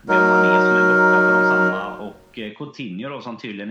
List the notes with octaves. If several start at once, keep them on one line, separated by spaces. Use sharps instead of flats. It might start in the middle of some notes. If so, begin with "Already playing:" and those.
F#3 D#4 A#4